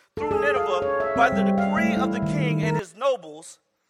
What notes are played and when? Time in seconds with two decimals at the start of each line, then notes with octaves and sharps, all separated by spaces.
0.17 A4
0.31 G#4
0.56 F5
0.82 C#5
1.00 E5
1.16 C4
1.32 G3
1.58 F5
1.77 A3
1.97 E4
2.23 D#3
2.63 A#4